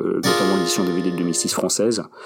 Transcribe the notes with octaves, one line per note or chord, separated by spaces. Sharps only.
D4 F4 G#4 A#4 D5 F#5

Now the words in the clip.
notamment l'édition DVD de 2006 française,